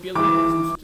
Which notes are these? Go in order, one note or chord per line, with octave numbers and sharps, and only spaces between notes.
E3 D6